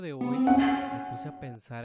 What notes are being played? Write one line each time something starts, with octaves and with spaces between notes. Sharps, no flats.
B3
C4
C#4 F#5